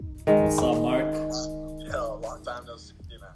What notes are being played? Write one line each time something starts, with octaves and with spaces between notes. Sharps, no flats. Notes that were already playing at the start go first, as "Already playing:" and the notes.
D#3 G#3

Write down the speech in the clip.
What's up, Mark? Yo, long time no see, man.